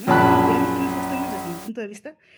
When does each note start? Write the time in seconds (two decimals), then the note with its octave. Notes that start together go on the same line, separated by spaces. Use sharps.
0.07 A#1 F#2 C#4 A5 B5 F#6